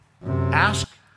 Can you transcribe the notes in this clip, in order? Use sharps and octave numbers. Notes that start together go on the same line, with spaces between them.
F#2 C3